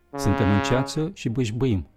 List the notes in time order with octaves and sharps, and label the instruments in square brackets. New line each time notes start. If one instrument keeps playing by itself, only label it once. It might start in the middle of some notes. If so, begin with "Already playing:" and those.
[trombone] C#3